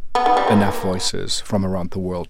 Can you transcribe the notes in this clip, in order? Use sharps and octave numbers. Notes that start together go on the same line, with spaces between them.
B3
D#3
G3
A#3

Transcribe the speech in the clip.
enough voices from around the world.